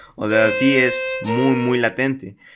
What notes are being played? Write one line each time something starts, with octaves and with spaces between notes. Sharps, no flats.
C5
A#4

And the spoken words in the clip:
O sea, sí es muy, muy latente.